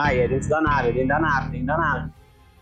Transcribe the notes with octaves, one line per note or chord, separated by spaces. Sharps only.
F1 C#2 G2 D#3
D#1 C3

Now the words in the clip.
ai, é dentro da nave, é dentro da nave, é dentro da nave.